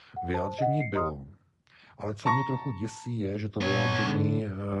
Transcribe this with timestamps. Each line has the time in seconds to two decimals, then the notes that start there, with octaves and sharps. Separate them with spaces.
0.16 F#5
0.34 C5 A5
0.58 D#5 F#5
0.81 C7 C#7
0.94 G4 D#5 A#5 C6 D#6 F6
2.26 A5 A#5 C#6 A#6
3.61 G2 A#2 B3 C#5
4.07 D3